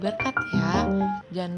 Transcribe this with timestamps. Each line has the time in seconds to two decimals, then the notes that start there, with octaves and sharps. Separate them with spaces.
0.05 E5
0.20 D7
0.37 F6
0.53 C2
0.74 D#2
0.86 G3
1.01 G#5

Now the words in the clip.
berkat ya. Jangan